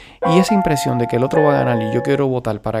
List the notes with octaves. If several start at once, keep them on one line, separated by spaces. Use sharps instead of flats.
B4 C5 F5 G5 B5 C#6
F5 A5
B4 C#5 G#5 A6